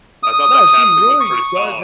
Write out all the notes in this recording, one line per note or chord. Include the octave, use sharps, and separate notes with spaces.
D#6
C#6